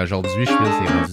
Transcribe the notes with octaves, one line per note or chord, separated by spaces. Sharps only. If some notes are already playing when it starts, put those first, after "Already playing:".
C5
C#4 D4 G#4 C#5 F5
G#3 G#4 A4
F3 A3 A#3 C4 C#4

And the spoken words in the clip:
aujourd'hui, je file, c'est rendu